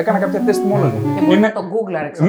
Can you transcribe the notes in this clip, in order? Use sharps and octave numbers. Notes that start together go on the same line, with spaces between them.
F#3
C#4
B3
F#4
C#3
A2
D4
D#4